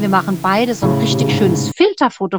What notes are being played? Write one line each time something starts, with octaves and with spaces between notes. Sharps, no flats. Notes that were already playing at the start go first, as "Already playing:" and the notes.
Already playing: C#3 E3
A2 C#3
C3
C#3
G#2 C3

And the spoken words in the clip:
Wir machen beide so ein richtig schönes Filterfoto